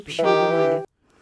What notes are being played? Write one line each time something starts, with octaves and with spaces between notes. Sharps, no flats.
E3
D#3 G4
E3